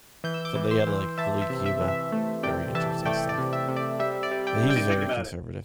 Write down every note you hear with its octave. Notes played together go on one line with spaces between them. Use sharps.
E3 G6
E6
D6 G6
E3
C6 E6
E3
E3 E5 A5
E5
C3
E5
E3
E5
A3
C3 D5 G5
E3 E5 A5
A3 D5 G5
D5
C3
E5
C3
D5
G3 E5
D5
G3
D5 G5
G2
D5 G5